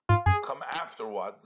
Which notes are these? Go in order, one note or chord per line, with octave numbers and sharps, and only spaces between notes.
G#2 F4
F#2 G#4